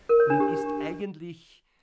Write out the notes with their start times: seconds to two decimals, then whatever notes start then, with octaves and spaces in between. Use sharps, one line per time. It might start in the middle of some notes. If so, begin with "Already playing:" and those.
0.09 A#4
0.20 C#5
0.30 D4
0.40 G4